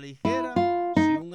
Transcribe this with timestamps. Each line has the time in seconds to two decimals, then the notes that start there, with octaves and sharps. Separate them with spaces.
0.25 E4
0.56 F4
0.96 D#4